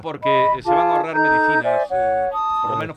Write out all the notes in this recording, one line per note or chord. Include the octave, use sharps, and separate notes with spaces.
D#5 B5
F4 G#4 A5 D6
D#4 A4 A#5 G6
C5 D5 E5 G#5
C#5 F#5
A5 D#6